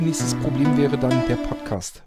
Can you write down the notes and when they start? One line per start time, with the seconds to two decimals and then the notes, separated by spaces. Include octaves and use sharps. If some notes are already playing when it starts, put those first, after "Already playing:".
Already playing: D4 E4
0.20 B2
0.65 B3 D4
1.11 E4